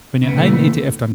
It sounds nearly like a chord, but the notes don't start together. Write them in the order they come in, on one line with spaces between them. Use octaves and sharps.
C#3 B3 A#2 A3 E3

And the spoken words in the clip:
wenn ihr einen ETF dann